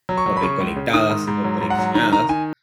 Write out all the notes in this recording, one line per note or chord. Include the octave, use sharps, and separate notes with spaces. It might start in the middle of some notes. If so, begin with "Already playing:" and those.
F#3
C#6
F#3
B5
C#3 C#6
C#2
C#3
D#3 D#6
G#2
G#2
F#3
G#2
F#5
F#3
D#3 A#5
D#3 A#5
D#3 G#5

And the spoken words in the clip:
o recolectadas o coleccionadas,